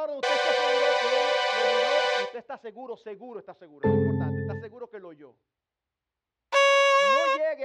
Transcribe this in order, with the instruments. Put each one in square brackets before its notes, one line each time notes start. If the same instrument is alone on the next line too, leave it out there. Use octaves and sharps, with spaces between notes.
[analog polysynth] B4 C5 D5 F#5 G5 B5
[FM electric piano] G2 C#3 G#3 C4 A4 A6
[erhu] C#5